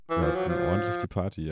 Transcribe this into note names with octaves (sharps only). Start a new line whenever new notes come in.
E3
F3
F#3
F3